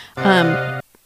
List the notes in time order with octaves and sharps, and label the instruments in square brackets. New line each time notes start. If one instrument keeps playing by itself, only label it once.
[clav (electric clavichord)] C3 [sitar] D5 [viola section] D#5 F5 [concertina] F#5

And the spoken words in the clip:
Um,